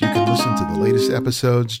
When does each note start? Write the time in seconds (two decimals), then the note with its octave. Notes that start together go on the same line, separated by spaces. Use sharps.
0.02 G#3 D#4
0.15 F4
0.26 C#4 F4
0.39 D#4
0.50 G#3
0.75 G4
0.99 C4